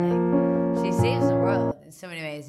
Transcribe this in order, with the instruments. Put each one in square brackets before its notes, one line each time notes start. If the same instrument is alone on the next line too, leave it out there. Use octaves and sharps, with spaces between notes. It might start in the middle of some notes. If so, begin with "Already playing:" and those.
Already playing: [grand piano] F3
A#3
C#4
A#3
A#3
A#2
C#4
A#3